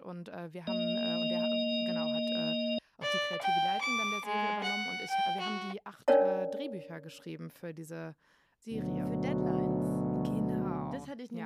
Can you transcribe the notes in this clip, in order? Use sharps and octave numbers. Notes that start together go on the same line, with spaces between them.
A#3 D#5
D5
G5
D6
G#3
F#5
G5
F#4
C#4 D4 A#4 C#5 D5 A5
D2 B2 F#3